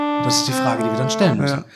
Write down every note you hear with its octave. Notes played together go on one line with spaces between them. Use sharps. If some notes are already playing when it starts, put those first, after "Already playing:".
Already playing: D4
C4
A3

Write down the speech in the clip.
Das ist die Frage, die wir dann stellen müssen.